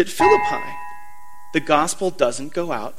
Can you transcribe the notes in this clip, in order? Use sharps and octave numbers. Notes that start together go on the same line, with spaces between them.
G#5 B5 A#6 C7 E7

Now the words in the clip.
at Philippi, the gospel doesn't go out